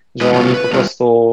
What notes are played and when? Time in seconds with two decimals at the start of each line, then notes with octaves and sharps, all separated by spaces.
0.21 G#3 E4 B4 D#5
0.34 C3 G3 A3 C#4 F4 F#4
0.54 B4
0.73 F#3 G3 A3 B3 D4 F4